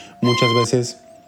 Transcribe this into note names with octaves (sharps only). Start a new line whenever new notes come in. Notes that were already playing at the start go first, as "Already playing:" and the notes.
C6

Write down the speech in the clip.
Muchas veces